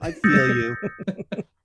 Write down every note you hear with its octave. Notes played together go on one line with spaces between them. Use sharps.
D#6 E6 G6 A6 A#6 C#7